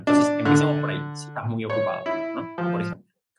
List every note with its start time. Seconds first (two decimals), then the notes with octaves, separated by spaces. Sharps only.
0.07 D4
0.45 D3
1.70 C#5
2.06 E4
2.58 F3